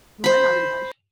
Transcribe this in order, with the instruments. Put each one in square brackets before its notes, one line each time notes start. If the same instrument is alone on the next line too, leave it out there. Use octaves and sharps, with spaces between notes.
[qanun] C5 B5